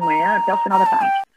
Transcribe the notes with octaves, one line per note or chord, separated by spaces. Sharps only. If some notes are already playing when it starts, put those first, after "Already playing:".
Already playing: A#5
A#5
A5
G5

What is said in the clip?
manhã até o final da tarde.